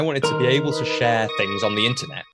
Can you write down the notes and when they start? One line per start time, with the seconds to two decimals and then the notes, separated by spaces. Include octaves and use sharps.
0.23 D#3 A#4 A#5 C6
0.71 D#4 B4
1.29 C#6 D#6 A#6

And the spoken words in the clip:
wanted to be able to share things on the internet,